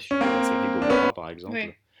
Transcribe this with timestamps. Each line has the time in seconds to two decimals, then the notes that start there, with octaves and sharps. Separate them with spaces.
0.11 C#4
0.21 A#3 C4
0.82 D4
0.90 B3 C#4